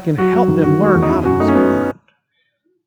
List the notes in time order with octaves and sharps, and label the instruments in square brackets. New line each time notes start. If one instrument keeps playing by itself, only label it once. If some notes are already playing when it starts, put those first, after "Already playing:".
[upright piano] F#3 [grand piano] F#4
[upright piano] F#3
D#3
[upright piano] D#3 [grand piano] F#4
[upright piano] A3
[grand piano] F#4
[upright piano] E2
[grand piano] D#4
[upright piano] F#2 [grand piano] E4
[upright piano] F#2 [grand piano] F#4
[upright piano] A3 [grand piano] D#4
[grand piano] C#4
[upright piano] F#2 [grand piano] B3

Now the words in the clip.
can help them learn how to respond.